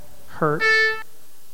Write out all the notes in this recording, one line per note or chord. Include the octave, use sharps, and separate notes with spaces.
A4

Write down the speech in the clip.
hurt.